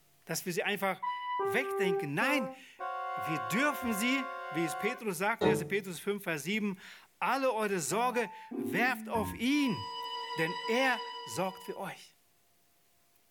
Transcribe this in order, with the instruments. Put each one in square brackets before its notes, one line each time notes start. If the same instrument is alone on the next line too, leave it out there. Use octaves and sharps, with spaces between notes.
[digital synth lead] B5
G4
C4
[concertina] F#4 C5 C#5 F5 F#5
[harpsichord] G#2 D3 F#3 G#3
[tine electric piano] F#3 E5
A5
A#3 B3 C#4 E4 F4 G4
A3
C#2 F#2 F3 A#5 C6 G#6
[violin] A#4 B5